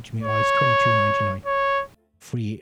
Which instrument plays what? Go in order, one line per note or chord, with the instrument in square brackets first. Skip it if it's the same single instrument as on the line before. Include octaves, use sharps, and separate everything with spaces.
[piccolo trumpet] C#5
C#5